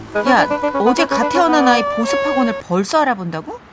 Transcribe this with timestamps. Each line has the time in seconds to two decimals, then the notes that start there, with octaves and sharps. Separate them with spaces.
0.15 G#3 B4
0.26 C#4
0.38 D4
0.50 D4
0.63 D4
0.74 C#4
0.86 B3
0.98 C#4
1.10 C#4 B4
1.22 D4
1.35 C#4
1.47 B3
1.58 D5
2.06 C#5